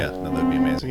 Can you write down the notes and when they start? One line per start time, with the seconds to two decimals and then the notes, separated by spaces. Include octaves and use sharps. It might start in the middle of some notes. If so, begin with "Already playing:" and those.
Already playing: F#2
0.29 C4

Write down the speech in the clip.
yeah, no, that would be amazing.